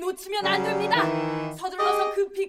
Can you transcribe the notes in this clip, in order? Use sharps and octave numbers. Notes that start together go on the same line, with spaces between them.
C#3 F#3 G3
D#3 E3
G4 G#4 D#5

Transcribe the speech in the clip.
놓치면 안 됩니다. 서둘러서 급히